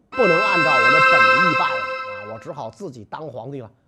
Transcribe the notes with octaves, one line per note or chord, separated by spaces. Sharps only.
C5 E6